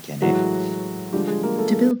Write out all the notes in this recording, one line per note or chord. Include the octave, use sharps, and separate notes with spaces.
A2 E3 F#3 G#3 F#4
D3 F3 G3 G#3 G4
G#3 G#4
A#3 A#4
A3 A4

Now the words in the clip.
connect. To build